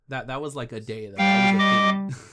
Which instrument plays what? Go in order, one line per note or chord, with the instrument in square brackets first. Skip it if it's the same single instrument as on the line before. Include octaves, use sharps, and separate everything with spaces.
[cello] G3 [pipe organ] F5 G5
[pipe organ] D#5 D6